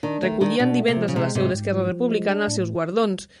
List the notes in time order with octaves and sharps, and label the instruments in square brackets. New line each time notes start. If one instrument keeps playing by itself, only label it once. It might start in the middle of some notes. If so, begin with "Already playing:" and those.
[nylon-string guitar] D#3 [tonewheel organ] D4
[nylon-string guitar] D#3 [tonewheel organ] A3
[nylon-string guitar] D#3 [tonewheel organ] D4
[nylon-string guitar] B2 [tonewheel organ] D4
[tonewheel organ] A3
[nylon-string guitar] C3
[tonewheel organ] F3
[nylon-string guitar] C#3
[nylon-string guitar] C3 [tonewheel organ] G#3
[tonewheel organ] G#2 [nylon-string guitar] C3
[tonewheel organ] G#2
F3
F3
G#3
D4
A2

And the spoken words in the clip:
recollien divendres a la seu d'Esquerra Republicana els seus guardons,